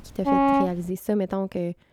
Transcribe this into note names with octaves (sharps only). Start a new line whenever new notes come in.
C#4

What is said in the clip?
qui t'a fait réaliser ça, mettons que